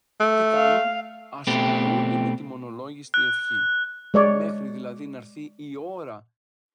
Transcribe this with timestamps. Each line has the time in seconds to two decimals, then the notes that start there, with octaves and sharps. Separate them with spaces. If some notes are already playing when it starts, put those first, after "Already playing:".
0.20 A3
0.55 F5
1.47 B2 A3 C4 G4
3.14 F#6
4.14 G#3 C#5 D5